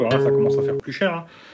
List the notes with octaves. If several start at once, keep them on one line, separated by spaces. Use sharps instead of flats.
C#3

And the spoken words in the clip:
Alors là, ça commence à faire plus cher, hein.